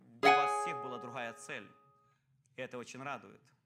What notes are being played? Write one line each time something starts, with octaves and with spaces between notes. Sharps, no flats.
G#4 C#5 D#5 F#5 G#5